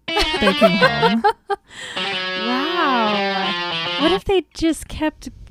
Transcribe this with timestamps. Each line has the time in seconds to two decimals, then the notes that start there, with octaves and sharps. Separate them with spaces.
0.09 E4
0.23 D#4
0.37 C#4
0.51 D4
0.66 E4
0.80 A#3
1.97 F#3
2.04 G3
2.12 F#3
3.07 G#3
3.13 G3
3.43 F3
3.72 E3
3.86 F3
4.00 F#3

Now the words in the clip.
They came home. Wow. What if they just kept